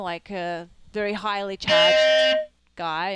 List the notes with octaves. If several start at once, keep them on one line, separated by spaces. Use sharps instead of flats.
C4 D#5